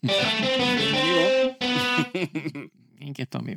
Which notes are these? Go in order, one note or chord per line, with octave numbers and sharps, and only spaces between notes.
G3
B3
A3
C4
B3
A3
C4
B3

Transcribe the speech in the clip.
Ese es mi amigo. ¿En qué esto a mí?